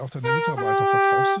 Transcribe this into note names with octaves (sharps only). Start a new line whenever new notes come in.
A#4
G4